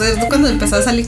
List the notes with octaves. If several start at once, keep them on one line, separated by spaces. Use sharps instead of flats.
F5
D4
D4
D4
C5